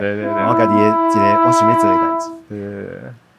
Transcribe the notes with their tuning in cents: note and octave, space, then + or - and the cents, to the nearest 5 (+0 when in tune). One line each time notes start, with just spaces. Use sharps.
E4 +5